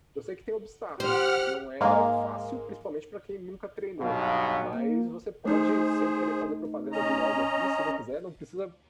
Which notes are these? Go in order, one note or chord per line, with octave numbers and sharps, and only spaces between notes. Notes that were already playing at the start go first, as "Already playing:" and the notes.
G4 C5 F#5 F6
G#2 G#3 A#3
B1 G2 B2 F5
A#3
A3 D#4 G#4 C5
C#4 D#5 A#5